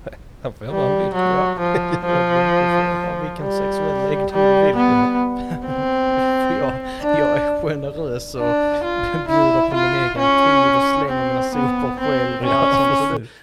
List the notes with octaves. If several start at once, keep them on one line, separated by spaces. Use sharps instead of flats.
G3
F#3
F3
F3
G3
G3
B3
C4
D4
D4
F4
E4
F4
C#4
C4
B3
C4
C#4